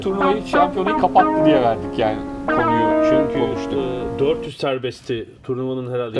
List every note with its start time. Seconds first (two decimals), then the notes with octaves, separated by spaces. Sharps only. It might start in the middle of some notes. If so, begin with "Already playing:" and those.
Already playing: C3
0.10 F3
0.21 C#4
0.31 C3
0.53 C#4 D4
0.75 G#3
0.86 D#4
0.97 C3
1.18 G#3 D#4
1.40 F3
1.62 G#3
1.83 C#4
2.05 C#4
2.27 C#4
2.47 A#3 D#4
2.59 E4
2.68 A#3 D#4
2.90 E4
3.13 A#3
3.34 E4
3.55 C#4
3.78 F3
4.00 A#3
4.21 A#3